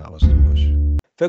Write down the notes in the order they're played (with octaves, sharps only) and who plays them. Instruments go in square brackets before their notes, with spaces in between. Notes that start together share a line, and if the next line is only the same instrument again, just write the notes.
[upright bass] D2 D4